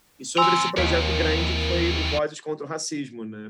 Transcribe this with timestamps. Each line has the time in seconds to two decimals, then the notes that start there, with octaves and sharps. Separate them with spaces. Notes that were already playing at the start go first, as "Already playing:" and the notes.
0.38 C4 G#5 A#5 C6 E6
0.77 D#2 E3 C4 A#4 B6 D7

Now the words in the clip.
e sobre esse projeto grande que foi o Vozes contra o Racismo, né?